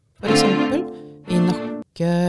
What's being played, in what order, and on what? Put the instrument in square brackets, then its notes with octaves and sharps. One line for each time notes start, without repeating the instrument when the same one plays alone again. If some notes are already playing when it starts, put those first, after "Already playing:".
[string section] D3 A3 C4 F4
A#2 A3 D4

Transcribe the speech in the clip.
f.eks. I nakke